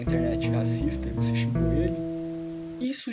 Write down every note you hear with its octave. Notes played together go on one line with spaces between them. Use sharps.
C2 E3
A#2
C2
A#2
A#1 E3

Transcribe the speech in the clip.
internet racista e você xingou ele. Isso